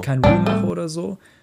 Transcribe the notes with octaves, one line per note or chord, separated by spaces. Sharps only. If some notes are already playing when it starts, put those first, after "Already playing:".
A2 G3 C4 D4
A3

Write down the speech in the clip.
kein Reel mache oder so,